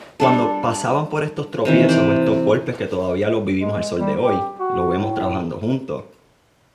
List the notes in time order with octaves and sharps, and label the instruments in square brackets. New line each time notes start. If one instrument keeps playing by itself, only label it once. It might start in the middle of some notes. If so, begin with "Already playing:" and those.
[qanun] G3 D4 A4
C3 D#3 E3
C5 D5
[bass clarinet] G#3
G3
G4
F#4
A2